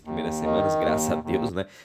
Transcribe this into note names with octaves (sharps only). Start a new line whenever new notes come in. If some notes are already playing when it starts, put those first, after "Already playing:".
D#2
D#3
D#2
D#2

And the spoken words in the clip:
primeiras semanas, graças a Deus, né?